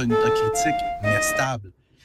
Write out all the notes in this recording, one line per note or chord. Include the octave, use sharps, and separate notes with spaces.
A4
F5
D#5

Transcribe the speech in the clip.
un état critique, mais stable.